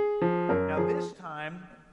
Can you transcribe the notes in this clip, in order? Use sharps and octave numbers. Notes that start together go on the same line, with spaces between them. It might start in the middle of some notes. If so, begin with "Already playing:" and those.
Already playing: G#4
F3
F#2 A#4
F3 G#4